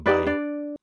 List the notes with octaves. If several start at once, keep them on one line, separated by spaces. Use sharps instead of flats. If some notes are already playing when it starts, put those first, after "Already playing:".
D4 D#4 G4 B4 D5
D4 D5